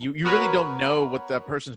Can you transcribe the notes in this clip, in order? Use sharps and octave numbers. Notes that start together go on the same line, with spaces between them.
B3 F#4 A#4 B4 C#5